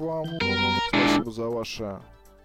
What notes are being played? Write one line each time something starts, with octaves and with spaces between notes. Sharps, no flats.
E3 G6
F#2 G3 B3 A#4
D#2 A#2 G#3 D4 E4